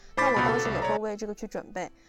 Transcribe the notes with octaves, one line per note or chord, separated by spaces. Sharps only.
A2 C5 B5 D6 A6 B6
C#2 B2 B5
A4
C2
C#5 D5 A#5